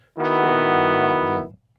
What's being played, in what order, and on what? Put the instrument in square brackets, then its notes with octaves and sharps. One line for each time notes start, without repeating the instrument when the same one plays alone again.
[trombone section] D#3 B3 E4 F#4